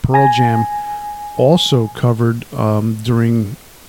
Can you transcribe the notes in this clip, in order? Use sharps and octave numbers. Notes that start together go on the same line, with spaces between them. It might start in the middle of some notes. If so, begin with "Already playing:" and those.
G#5 A#6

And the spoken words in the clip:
Pearl Jam also covered um, during